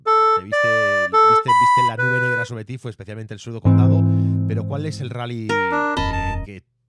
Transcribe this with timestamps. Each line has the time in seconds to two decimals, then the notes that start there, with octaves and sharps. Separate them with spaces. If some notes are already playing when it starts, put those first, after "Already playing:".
0.06 A4
0.52 D5
1.13 A4
1.48 B5
1.98 B4
3.65 G#2 E3 C4
5.49 A#4
5.71 D4
5.97 E1 F#2 C#4 D#5 A5 B5
6.13 A5